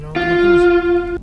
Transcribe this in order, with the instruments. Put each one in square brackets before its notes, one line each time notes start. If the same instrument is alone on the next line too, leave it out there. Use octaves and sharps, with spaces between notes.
[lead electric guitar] F4